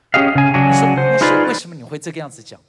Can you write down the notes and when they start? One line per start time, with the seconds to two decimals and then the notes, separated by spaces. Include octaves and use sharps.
0.14 C#4 G4 G#4 D#5 F5
0.35 C#3 G#5
0.54 C#3 F#3 D4 F#4 G#5
0.98 C5
1.21 D#4 F4 G#4 B4 C5 D5